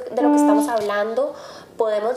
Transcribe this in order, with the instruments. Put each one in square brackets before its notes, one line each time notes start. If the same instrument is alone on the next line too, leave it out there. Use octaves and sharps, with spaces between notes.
[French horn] D4